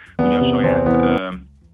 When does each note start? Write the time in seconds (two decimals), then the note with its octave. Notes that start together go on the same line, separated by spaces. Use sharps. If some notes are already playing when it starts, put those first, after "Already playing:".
0.19 E2 B3
0.41 C3
0.64 E2 C4
0.86 E3 B3